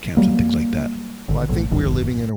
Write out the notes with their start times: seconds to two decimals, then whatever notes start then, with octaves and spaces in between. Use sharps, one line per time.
0.17 F#3 G3 A#3
1.29 G#1 D3
1.49 B1 A2
1.71 F#1 C2 G#2 D#3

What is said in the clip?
camps and things like that? Well, I think we're living in a